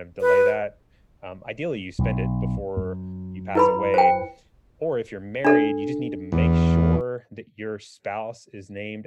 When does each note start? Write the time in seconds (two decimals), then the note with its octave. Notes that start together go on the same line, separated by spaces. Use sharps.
0.21 B4
1.99 B1
2.77 F#2
3.55 E4 B4 B5
3.94 C5 G5
5.45 D4 A4
6.32 E2